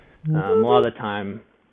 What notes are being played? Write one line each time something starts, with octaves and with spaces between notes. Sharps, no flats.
D#3
A4
G#4